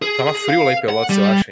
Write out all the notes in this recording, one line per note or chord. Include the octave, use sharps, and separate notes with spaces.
G#4
F5
F#5
G3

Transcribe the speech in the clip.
tava frio lá em Pelotas, eu acho,